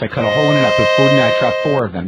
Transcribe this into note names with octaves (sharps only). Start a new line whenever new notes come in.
C5 D#5